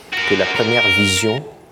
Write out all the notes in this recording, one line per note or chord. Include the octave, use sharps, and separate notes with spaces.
F#4 A#4
A#4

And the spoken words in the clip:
que la première vision